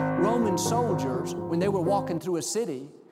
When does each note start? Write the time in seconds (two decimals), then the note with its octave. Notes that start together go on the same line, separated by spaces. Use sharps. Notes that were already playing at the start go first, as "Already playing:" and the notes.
Already playing: G#1 C4
0.18 F3
0.42 G#2
0.66 G#1
0.89 C4
1.14 F3
1.37 G#2
1.62 G#1
1.86 C4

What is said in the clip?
Roman soldiers, when they were walking through a city,